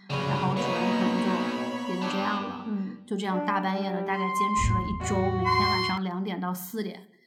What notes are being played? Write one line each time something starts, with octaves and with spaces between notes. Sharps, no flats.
C#3 F#3 G3 B4
F#3 A#3 B3 D#4 C#5 B5
D4 G4
D4
G3
C6
E2 A2
F#4
C6